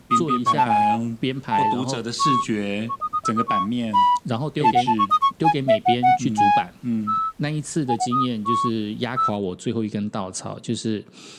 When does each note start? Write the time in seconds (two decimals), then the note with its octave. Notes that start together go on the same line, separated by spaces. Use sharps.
0.11 D#6
0.30 D#6
0.46 C#6
0.58 A5
0.69 G#5
1.51 A5
2.20 C#6
2.89 C#6
3.01 D#6
3.13 D#6
3.25 E6
3.37 D#6
3.48 C#6
3.94 B5
4.64 A5
4.75 F#5
4.87 A5
4.99 C#6
5.11 D#6
5.22 C#6
5.45 G#5
5.68 E5
5.86 F#5
6.03 F#5
6.38 G#5
7.07 E6
7.89 G#5
8.00 F#5
8.12 D#6
8.46 C#6
9.17 E6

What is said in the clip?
做一下编排，读者的视觉整个版面，然后丢给丢给美编去主版。嗯，那一次的经验就是压垮我最后一根稻草，就是